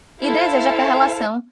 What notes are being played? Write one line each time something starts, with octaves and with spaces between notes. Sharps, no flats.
E4 A4 C5 F5